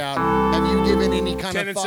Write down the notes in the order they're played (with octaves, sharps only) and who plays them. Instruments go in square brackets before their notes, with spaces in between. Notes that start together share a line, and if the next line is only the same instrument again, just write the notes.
[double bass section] C2 [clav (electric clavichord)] E3 [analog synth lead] C4 [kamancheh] A4